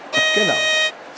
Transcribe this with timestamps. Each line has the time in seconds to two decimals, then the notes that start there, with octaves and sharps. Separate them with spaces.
0.13 D#5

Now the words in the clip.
genau.